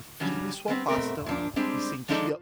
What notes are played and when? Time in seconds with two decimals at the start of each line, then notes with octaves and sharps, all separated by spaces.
0.20 G2 C#3 F#3 G3
0.68 G3 B3 C4
0.88 B2 A3 C4 A#4
1.26 A#2 F3 D4
1.56 G3 G#3 C4 D4
2.08 F3 G#3 D4 D#4 A4 D5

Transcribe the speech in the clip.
firme sua pasta e sentia